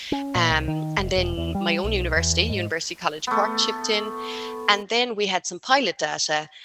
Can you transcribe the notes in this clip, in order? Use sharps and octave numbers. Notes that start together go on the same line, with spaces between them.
C#4
A#2
C2
D#3
F1
E1
E2
G3
B1
E2
G#2
A3 B3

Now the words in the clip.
Um, and then my own university, University College Cork, chipped in. And then we had some pilot data